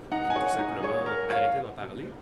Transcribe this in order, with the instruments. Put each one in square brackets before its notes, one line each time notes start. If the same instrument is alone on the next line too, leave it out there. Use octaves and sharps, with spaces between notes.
[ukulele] D#4 [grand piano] F#5
[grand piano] G#5
[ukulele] G#4 C#5 [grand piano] F#5
[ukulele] D#4
G#4 C#5
A#4
C#5 F5